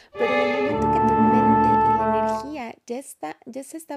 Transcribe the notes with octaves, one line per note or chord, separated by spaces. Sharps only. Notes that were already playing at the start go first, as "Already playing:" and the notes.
G#4 A4 D5
D2 A#2 A4
A3